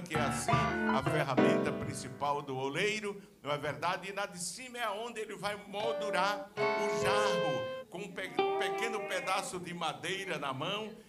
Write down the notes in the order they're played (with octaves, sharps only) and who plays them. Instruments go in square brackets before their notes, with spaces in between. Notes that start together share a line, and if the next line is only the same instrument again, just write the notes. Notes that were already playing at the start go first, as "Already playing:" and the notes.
[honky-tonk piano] D2 A#2 [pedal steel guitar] E6
[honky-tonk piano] D#2 A3 [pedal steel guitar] F5 B5 D6
[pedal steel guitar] A3 D#4 F#6 [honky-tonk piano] F4
[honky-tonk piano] B5 F6
[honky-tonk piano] D#3 [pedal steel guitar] F4 C5 E5
[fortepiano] C3 G3 A3 B3 D#4
[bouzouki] D4 G5
[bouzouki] G#3 A3 C#4 [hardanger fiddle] A4 F#5
[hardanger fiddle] C5
[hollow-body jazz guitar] G4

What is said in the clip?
que é assim a ferramenta principal do oleiro, não é verdade? E na de cima é onde ele vai moldurar o jarro com um pe pequeno pedaço de madeira na mão,